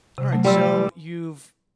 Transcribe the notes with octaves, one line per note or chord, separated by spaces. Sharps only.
C3
F#3 A3
G3 G5 C6 E6